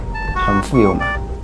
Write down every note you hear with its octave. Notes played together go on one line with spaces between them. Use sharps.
A5
F#4
C#6
D5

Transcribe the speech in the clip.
很富有嘛，